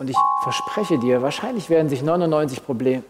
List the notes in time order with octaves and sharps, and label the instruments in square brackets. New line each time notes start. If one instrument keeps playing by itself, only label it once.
[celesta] G5 G#5 C6 C#6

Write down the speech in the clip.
Und ich verspreche dir, wahrscheinlich werden sich 99 Problem,